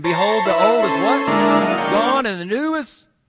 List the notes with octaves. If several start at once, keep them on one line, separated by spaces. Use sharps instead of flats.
C5 C#5 A5 A#5
E4 B4 E5
C#4 A4 C5
D3 G#3 A#3 D4 E4 A#4
F#3 D#5 F5
A#3 D4 C#5 G5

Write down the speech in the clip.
Behold, the old is what? Gone and the new is